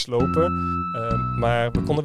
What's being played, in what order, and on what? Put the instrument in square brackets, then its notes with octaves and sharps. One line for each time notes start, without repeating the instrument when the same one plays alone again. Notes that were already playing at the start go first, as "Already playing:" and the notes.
[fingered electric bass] F2 [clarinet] E6
[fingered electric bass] B1
A1 F#2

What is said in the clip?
slopen. ehm, maar we konden